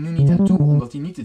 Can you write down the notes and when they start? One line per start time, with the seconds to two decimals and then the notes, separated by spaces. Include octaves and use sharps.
0.18 C#3
0.29 F3
0.39 G3
0.49 F#3
0.60 D3